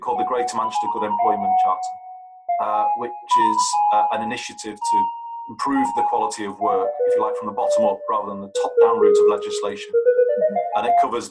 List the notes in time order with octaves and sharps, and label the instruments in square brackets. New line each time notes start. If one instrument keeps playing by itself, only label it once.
[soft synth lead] G#5
F#5
F#5
B5
G#5
A#5
B5
A#5
F5
F#5
F#5
F5
G#5
B5
A#5
B5
G#5
A#5
G#5
A#5
G#5
F5
F#5
D5
B4
D5
B4
A#4
G#4
A#4
B4
B4
D5
D#5
F5
G#5
F5